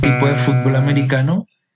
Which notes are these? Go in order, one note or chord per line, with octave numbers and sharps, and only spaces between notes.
B2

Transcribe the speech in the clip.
tipo de fútbol americano